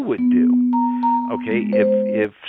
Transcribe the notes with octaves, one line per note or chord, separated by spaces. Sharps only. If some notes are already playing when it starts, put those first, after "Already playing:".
B3
A#5
A#5
G#3
C5